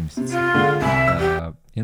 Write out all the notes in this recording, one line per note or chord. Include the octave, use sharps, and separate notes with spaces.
C3
F4
D3 G#3
C2 E5 G#5
E6
G4